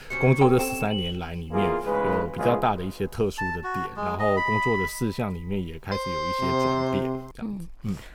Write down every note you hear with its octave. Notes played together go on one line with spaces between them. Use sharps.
C3 F#3 C#4 C#7
A4 G5
C4 A4 E7
F#7
E2 A#3 F4 G#4
A1 G#2 C#3 G#3 B4
G#1 C#2 G#2 F4 G#4 B4
A5
F#4
G#3
D#5
B5
C5
C3